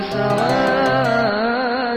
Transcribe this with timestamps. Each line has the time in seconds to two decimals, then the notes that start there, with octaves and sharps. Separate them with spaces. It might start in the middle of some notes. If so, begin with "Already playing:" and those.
Already playing: F2 G5
0.11 C3
0.30 E3
0.38 F#5
0.49 G3 F5
0.67 F2
0.86 C3
1.04 G2 E5